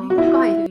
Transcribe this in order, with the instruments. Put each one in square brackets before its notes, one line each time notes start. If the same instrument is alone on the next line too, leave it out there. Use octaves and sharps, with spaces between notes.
[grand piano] F#4
E4